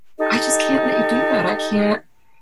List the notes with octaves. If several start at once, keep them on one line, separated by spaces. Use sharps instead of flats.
D#4 G4 A4 D#5